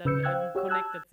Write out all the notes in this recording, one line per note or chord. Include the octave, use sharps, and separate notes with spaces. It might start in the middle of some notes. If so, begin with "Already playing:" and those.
C#3 B4 E6 G6 C#7
C5 F5 G5 E6 F#6 G#6
F#4 G4 C#5 F#5 E6
A5 E6 F#6 G#6